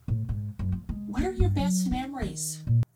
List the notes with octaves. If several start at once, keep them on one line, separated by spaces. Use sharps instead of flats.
A2
G#2
F#2
F3
G#3
A#3
G2
F#3
D#4
D#3
A#2